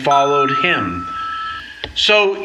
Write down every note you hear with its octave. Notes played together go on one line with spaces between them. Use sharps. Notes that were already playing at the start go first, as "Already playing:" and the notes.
E6